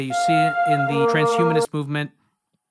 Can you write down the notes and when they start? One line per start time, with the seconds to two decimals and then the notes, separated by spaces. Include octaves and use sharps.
0.11 F5
0.89 A#3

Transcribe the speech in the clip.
You see it in the transhumanist movement